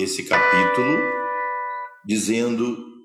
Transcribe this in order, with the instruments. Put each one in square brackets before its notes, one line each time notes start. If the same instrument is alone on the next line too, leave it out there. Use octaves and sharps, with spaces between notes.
[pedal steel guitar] B4 D5